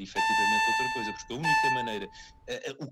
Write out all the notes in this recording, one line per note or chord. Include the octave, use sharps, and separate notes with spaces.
A5
A5